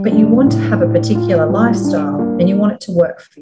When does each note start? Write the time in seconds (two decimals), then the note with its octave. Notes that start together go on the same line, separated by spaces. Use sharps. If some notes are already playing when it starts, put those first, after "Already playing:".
Already playing: G3
0.12 D4
0.46 A2
0.81 A2
1.15 F4
1.50 G3
1.85 D4
2.19 A#3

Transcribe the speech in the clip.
but you want to have a particular lifestyle and you want it to work for